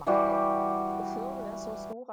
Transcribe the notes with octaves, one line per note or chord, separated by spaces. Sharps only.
E3 G3 F#4 G4